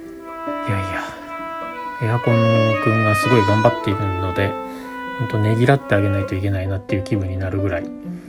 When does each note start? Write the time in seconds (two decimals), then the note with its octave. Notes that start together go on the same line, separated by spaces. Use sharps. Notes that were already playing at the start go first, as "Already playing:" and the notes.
0.20 E4
1.22 E4
1.72 B4
2.23 C#5
2.73 D#5
3.24 B4
3.75 A4
4.77 B4
5.78 C#4